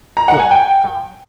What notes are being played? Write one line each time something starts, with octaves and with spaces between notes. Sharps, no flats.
A#5
F#5
G#5
G5